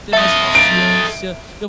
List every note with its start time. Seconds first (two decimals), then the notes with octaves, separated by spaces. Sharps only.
0.13 A4 D#5 E5
0.55 D7